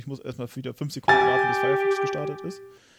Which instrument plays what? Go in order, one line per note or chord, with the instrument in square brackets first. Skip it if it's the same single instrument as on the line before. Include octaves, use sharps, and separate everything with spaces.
[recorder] G4 [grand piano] G#5 A6